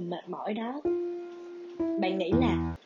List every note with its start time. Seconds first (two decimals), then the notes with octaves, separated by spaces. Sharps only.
0.85 F4
1.79 E4
2.32 E2